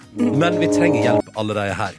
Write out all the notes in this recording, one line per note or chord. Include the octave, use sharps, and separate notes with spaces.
G#2 G#3 D4